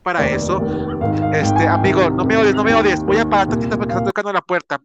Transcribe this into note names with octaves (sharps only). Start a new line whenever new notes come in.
F1 D#2 D#3 D5
F1 D#2 D#3
G#1 G#2 D#3 F5
F5
G#1 G#2 D#3 G5
G#5
G5
C2 C3 D#3
C2 C3 D#3
D#2 D#3 G5
D#2 D#3
C2 A#2
A#2 F5